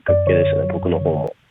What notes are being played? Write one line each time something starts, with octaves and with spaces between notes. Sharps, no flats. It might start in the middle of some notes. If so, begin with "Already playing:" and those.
F#2 D5
D3 C#5
F#2
F#3
F#2
D3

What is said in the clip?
けですね。僕の方も。